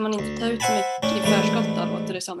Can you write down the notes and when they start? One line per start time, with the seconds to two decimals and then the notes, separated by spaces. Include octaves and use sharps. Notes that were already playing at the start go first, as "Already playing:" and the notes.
0.19 D2
0.60 C5 E5 F#5 G#5 A5 B5
1.03 A2 C#4 D4
1.24 A1 G#2 A3 D4 E4 B4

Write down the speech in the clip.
man inte ta ut så mycket i förskott då, låter det som,